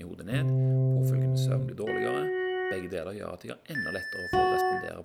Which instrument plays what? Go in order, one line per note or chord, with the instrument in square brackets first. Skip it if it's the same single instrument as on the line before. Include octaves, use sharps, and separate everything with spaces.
[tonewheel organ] C3
F#4
[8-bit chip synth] A6
[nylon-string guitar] F#4